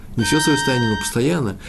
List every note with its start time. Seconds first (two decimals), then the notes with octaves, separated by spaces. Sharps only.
0.20 A#5 G6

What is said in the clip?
не все свое состояние, но постоянно.